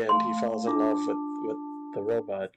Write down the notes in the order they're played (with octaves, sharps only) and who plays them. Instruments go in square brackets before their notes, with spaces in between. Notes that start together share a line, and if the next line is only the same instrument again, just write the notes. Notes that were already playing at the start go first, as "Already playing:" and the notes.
[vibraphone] A3 F5 [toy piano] C6
[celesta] D4 F4 D6 [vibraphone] A5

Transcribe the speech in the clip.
end, he falls in love with, with the robot